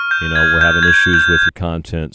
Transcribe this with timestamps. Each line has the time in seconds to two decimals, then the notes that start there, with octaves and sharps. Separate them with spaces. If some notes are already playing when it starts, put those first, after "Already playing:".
Already playing: C#6 F6
0.11 G6
0.36 G#6
0.61 G6
0.83 G#6
0.88 G6
1.14 G6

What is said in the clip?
You know, we're having issues with your content.